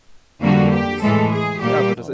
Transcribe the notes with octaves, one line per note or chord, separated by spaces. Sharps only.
F2 D3 G3 A#3 F#4
G4
A2 E3 G#3 A4
G#4
A#2 G3 A#3 G4